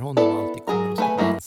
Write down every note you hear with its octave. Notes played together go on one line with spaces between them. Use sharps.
B3 E4 A4 D5
F#3 G#4 A#4
A3 B4 G#5
E3 F#3 A3 A#3 E4